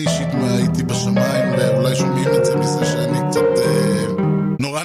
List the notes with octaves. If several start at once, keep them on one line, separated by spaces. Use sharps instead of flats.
E2 D5 E5
B2 G3
E2
B2 G3
C#2 C#5 D#5
C#5 D#5
C#3 F#3
C5 D5
C#2
C#3 F#3
D#2 A#4 C5
D3 F#3
D#2 B4 C#5
D3 F#3
F#2 A#4 C5
D#3 G3
F#2
D#3 G3